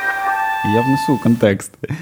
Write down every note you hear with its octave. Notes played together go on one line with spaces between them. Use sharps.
A5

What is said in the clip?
Я внесу контекст,